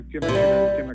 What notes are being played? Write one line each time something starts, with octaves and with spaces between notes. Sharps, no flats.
E3
C3
G3